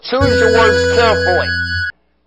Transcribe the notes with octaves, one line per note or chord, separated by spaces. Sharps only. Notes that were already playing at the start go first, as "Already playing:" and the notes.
F2 C4 B4 F#6 G#6